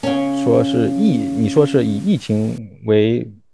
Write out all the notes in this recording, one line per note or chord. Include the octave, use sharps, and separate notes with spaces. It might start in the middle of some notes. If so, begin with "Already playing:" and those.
C#3 C#4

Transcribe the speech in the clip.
说是疫，你说是以疫情为